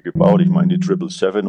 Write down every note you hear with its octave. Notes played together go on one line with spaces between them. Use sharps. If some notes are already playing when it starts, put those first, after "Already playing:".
E3 F#3